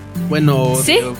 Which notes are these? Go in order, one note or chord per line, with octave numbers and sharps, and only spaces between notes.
F3
D3